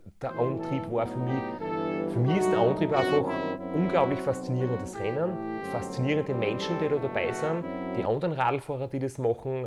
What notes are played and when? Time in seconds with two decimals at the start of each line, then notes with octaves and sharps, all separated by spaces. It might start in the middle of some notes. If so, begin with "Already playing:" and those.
0.24 B1 A2 E3 C5
0.59 A4
0.91 A2 F#3 B3 D#4
1.25 G4
1.59 G1 G2 E3 A4
2.25 G2 F#3 A3 D#4 F#4
2.91 G1 F#2 D#3 F#3 C4 F#4
3.25 E4
3.58 F#2 F#3 C4 E4
3.92 F#4
4.25 B1 B2 F#3 C4
4.59 F#4
4.91 A2 E3 A3 E4 G4
5.25 G4
5.57 G1 F#2 F#3 A3 C4
6.24 F#2 E3 G3 C4
6.58 A4
6.92 F#1 E2 B2 A3
7.25 F#4
7.58 F#2 F#3 C4 E4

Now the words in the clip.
der Antrieb war für mich. Für mich ist der Antrieb einfach unglaublich faszinierendes Rennen, faszinierende Menschen, die da dabei sind, die anderen Radlfahrer, die das machen.